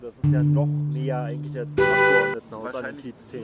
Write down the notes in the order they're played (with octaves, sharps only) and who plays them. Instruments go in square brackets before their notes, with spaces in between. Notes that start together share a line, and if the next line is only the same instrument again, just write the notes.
[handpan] D3
[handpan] G4 [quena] B4